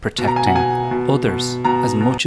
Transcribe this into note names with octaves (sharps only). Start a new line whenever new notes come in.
B2
A#5
G#5
F#5
B2 G#5
B2
B2
B2 A#5
B2